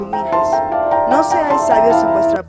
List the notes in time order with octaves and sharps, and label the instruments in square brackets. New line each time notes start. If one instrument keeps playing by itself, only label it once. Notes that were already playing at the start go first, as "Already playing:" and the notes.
Already playing: [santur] F3 C4
[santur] A3 [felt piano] G5 A#5
[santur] F4 [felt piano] A5 C6
[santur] A3 [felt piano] G5 A#5
[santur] D5 [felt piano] F5 A5
[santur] F3 [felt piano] G5 A#5
[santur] D5 [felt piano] G5 A#5
[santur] C4 [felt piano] G5 A#5
[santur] A3 [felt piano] A5 C6
[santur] C4 [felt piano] G5 A#5
[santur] E4 [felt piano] F5 A5
[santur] E4